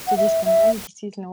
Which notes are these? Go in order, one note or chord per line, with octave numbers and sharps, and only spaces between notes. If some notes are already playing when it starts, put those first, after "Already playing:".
F#5
E5
E5